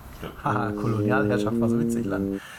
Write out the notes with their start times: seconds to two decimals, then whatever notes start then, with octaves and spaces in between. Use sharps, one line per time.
0.45 G#2
0.98 G#2
1.50 A#2
2.04 G2